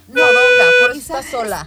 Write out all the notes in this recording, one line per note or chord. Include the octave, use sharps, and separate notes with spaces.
B4